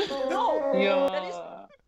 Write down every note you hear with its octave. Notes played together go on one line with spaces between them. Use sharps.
C#4
C4
D#4
C#4
C4
C#4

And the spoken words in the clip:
No. Ya.